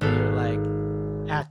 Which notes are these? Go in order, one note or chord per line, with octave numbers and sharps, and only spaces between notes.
G#1 B3 A4 F5